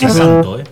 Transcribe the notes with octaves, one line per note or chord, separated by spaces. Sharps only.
C4
A3
E3